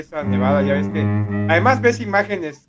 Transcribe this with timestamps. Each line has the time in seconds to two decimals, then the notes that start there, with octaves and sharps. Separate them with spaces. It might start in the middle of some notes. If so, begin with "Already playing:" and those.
0.23 G2
0.94 G#2
1.29 G#2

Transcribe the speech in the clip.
esa nevada, ya ves que, además ves imágenes